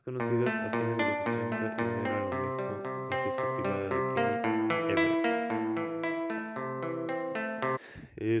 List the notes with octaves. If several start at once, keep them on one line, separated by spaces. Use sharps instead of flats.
A#2
A3
A#2
D4
A#2
A3
A#2
C4
C3
G3
C3
C4
C3
G3
C3
A#3
A2
E3
E4
A#3
A2
E3
E4
A3
C3
E3
C4
A3
C3